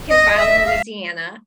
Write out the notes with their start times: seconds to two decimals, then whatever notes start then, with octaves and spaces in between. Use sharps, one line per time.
0.09 D#5
0.37 E5
0.66 F5